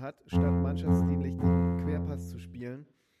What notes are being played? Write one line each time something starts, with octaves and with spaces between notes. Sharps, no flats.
F2
F2
F2